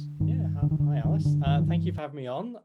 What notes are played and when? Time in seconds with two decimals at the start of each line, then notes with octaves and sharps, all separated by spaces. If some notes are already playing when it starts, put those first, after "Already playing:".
Already playing: D3
0.20 G2 D#3
0.62 G2 D3
0.71 D#3
0.80 D3
1.04 G2 D#3
1.25 D3
1.46 G2 D#3
1.58 F3
1.68 E3